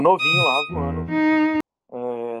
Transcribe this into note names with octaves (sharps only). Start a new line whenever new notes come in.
D#6
E2
D#4